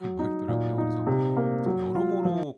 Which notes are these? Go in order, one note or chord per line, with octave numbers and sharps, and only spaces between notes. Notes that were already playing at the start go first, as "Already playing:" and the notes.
Already playing: F#3
D#4
A#2
D#4
C3
A#3
F#3
F4
F3